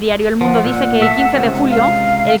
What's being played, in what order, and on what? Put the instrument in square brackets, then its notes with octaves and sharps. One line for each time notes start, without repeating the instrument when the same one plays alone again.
[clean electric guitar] F3 [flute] F#5
[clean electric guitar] A#2 [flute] F#5
[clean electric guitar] A3 E5
C#2 C3
[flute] F5